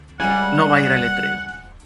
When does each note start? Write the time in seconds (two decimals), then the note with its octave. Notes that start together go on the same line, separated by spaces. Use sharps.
0.20 C#2 G3 F#5 G#5